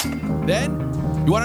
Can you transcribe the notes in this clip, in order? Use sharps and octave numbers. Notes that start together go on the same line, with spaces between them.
D#2 A#3 C#4
G#3 C4
D#2
G#3 C4
D#4
F#3 A#3
C3 D#3 D#4
C#3 F3
D#2
D#3 F#3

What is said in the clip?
Then, you want